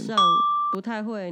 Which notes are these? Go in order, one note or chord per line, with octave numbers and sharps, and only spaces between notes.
D6